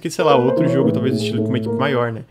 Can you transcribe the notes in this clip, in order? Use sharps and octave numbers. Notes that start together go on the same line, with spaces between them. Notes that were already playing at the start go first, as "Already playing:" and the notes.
A#4
A#3 B4
C5
E3
C#5
A#4
A2 B4
G#4
A2
G#4
G#4
A2 A4
A#3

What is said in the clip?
que, sei lá, outro jogo, talvez estilo com uma equipe maior, né?